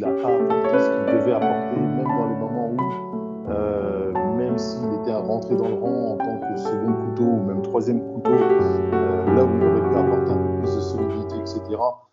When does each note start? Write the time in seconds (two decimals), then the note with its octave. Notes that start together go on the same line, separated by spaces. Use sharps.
0.05 C#4 G4
0.28 G4
0.39 A3
0.50 A4
0.64 C#5
0.73 C#4 B4
1.07 C#4 D5
1.41 A3 F#5
1.76 D3
2.06 B5
2.09 C#4 A5
2.44 A3
2.78 F#3 B5
3.13 A3
3.47 E2
3.80 F#3
4.15 F#3 A5
4.49 A3
4.83 A3
5.17 F#3
5.51 G3
5.85 C#4
6.19 C#4 G5
6.42 F#5
6.54 G3
6.65 A4
6.88 A2 F#4
7.22 C#4
7.56 G3
7.90 C#4
8.25 A3 A4
8.33 G4
8.41 F#4
8.50 G4
8.59 F#2
8.92 A3 F#4
9.27 F#2 G4
9.61 E3 G4
9.84 F#4
9.95 C#3 F#4
10.07 G4
10.29 F#2
10.64 F#2 G4
10.98 E4 G4
11.32 E4